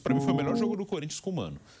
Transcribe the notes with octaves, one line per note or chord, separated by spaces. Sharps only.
C#3
C#3
A#3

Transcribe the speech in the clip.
Para mim foi o melhor jogo do Corinthians com o Mano.